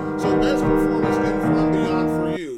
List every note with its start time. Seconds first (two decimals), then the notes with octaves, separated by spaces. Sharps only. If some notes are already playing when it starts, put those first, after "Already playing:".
Already playing: G#2 D#3 G3 B3 G4
0.21 G#2 D#3 G3 B3 G4
0.62 G#2 D#3 G3 B3 G4
1.02 G#2 D#3 G3 B3 G4
1.43 E2 D#3 A#3 D#4
1.83 E2 D#3 A#3 D#4